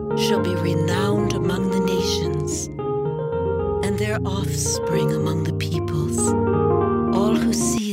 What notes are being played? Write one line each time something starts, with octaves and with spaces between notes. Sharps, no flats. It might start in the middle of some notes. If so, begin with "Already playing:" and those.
Already playing: D2 G#4
D2 A#4
A#4
G2 C5
D3 A#4
A#2 G#4
D#4
C2 F4
C2 G4
A#4
C2 A#4
A#4
F2 G#4
D3 F4
D2 D#4
C3 G#4
D#3 A#4
C5
F2 A#4
G4
C2 G#4
A#2
F2
D3
D2 A#4
C5
A#4
D2 G4
G2
D#3
D#2 F4
D#2
G#4
G2 A#4
G4
D#3 G#4
F4
D#2 G4
D#2 F4
D2 D#4
C3 F4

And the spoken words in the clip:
shall be renowned among the nations, and their offspring among the peoples. All who see